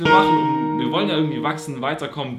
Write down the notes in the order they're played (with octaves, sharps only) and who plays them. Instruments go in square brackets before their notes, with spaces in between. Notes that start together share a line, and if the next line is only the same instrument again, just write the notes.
[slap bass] D#3 [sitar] A#4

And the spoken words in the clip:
wir machen, um, wir wollen ja irgendwie wachsen, weiterkommen,